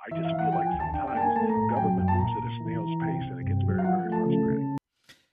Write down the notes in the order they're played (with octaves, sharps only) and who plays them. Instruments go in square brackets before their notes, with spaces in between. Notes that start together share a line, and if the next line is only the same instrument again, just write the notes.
[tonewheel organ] E3 [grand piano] E5
[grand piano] F5
[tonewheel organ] E3
[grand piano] F#5
[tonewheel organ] F3 [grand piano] G5
[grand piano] G#5
[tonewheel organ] D#2
[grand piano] A5
[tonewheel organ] D4 [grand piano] G5
[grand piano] G5
[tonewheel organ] A#3 [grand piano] A5
[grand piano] G#5
[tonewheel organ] A3 [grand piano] A5
[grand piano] A#5
[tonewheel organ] A2
[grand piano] A5
G#5
[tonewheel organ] F#3 [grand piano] G5
[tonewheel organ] F#2 [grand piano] G5
[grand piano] A5
[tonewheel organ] A#2 [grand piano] A#5
[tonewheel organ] A#2
E3
E3
[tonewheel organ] C3 [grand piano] G5
[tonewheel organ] C3
G2
F#3
[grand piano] F5
[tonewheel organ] F3 [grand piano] F#5
[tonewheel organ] A3
[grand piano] A5
[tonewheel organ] C#3
C#3